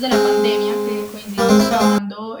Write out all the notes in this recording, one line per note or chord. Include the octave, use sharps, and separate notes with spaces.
G#3 C4
G3 A#3
G#3 C4
C4 E4
A#3
G#3 C4